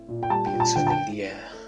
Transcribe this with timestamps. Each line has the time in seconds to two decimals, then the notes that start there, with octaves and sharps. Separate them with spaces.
0.08 A#2
0.23 G5
0.30 G3 A5
0.46 G5
0.53 A#2
0.60 A5
0.76 D3 G5
0.87 A5
0.90 G5